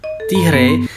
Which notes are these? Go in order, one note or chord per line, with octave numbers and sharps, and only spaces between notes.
D#5
A4
G2
B3
C6